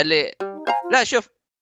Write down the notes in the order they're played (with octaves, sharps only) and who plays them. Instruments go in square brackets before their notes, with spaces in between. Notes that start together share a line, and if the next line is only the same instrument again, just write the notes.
[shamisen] G3
[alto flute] D#4
[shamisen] C5 F5 A#5 [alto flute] G#5
[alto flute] F4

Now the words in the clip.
اللي لا شوف